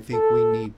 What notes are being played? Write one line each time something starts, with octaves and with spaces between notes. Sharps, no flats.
A4